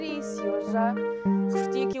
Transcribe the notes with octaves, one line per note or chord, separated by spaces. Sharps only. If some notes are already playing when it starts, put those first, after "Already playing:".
Already playing: G#3 A#4 D5
D#4
D5
G#3
A#4
G3
G4